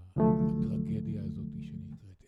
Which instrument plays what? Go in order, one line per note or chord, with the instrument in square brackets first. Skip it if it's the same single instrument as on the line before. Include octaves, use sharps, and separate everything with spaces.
[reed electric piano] C2 D3 F3 F#3 A3